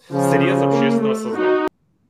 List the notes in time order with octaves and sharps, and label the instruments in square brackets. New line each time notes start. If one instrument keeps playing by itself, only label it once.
[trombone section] C#3 [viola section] F3
[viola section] A#3
A3
D#4 F#4